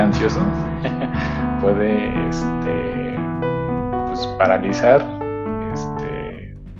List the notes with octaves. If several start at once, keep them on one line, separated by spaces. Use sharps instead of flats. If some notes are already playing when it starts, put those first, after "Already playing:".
Already playing: E3
D2
E3
E3
B3
D2
B3
B3
B3
E3
B3
B4
B3
E3
B4
B3
F#4
B4
B3
D4
D4
A4
A3
D3
A4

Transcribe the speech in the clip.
ansioso, puede este, pues, paralizar este,